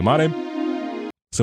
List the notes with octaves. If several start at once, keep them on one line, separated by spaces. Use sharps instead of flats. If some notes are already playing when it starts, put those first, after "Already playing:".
Already playing: F4
C4 D#4
C4
F4
C#4
C4
A#3 G#4